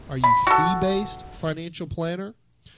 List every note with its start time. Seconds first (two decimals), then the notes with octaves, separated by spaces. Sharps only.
0.24 B5
0.47 F#4 A4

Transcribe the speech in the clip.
Are you fee based financial planner?